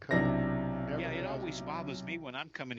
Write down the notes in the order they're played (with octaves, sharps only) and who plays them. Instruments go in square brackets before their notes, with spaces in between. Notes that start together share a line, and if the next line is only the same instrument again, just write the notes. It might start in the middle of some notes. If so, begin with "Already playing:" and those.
[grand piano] B1 C3 D4 E4 A#6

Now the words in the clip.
cut it. Never. yeah, it has. always bothers me when I'm coming